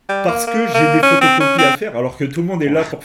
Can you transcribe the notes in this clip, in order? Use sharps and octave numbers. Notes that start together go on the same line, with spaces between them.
G3
A#3
A#3
A#3
C#4
C4
C#4
C4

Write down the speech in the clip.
parce que j'ai des photocopies à faire, alors que tout le monde est là pour